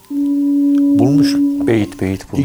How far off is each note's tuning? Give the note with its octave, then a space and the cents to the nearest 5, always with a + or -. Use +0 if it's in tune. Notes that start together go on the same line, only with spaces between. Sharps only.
C#4 +40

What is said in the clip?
bulmuş. Beyit beyit bulmuş.